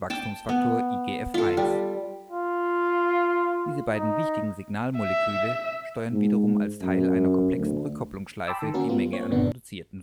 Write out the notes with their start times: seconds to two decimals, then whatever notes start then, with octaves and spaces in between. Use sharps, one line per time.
0.10 G5 A5 D6
0.49 B3
1.34 F4 A4
1.57 G3
2.30 F4
3.93 D#4
4.98 E5
6.13 G#2
6.82 F#2
7.57 D2
8.48 G5 A5 B5 C6 D6 E6
8.62 D#3
8.74 A#3 C#4 F#4 A#4
8.89 G3 B3 F4
9.12 A#3 C4 C#5
9.30 G2 A#2 D3 B3 D4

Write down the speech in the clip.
Wachstumsfaktor IGF-1. Diese beiden wichtigen Signalmoleküle steuern wiederum als Teil einer komplexen Rückkopplungsschleife die Menge an produziertem